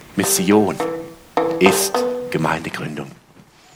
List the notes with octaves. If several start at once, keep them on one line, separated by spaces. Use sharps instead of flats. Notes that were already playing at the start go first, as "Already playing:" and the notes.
G3
G3
E3
E3
G3
B3